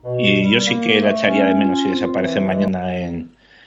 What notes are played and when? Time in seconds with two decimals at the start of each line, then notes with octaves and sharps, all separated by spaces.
0.03 B2
0.35 G3
0.66 A#3
0.97 A3
1.27 C#4
1.58 F4
1.90 C4
2.20 E3
2.51 G#3